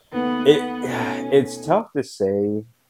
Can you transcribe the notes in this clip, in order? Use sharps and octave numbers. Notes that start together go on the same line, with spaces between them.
D#2 D#3 A3 B3
B3
B2 A3 C#4 D#4
D#3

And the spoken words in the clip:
it it's tough to say